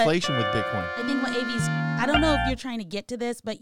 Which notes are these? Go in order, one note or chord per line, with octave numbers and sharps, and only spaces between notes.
F4 C5 D5 F#5
B3
D#3 A#3 C#4
A#1 F5 G5 A5